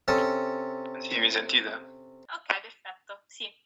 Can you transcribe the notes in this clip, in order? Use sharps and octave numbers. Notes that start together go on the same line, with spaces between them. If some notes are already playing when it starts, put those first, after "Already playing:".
C3 C#4 A4 D#6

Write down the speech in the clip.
Sì, mi sentite? Ok, perfetto, sì.